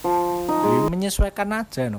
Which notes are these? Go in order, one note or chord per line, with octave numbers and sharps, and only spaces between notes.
F3
D#4
G#3